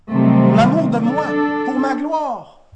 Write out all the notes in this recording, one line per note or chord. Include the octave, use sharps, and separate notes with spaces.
C3 D#3 F#3 G3 A3 C4
D4 A4